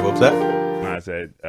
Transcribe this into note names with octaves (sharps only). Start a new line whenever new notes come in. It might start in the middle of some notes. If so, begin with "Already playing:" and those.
Already playing: G2 D3 F3 F4
D4
A#4
G4
A#4